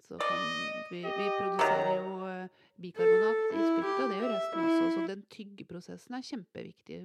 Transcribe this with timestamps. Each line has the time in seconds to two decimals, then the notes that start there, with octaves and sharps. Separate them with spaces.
0.20 D5 D#5
1.04 G4 D#5
1.59 D#3 F#3 C#5 A#5
2.97 A4
3.54 E4
3.85 G4
4.22 E5
4.56 E4